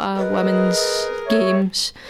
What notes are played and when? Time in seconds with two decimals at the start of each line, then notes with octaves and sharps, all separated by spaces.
0.17 G#4 A#4 B4 D#5
1.26 C#5 E5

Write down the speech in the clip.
of women's games